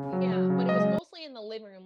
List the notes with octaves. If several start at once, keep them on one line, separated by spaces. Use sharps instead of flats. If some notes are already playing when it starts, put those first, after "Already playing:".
Already playing: C#3
F#3
F#3
C#3
G#3 D#5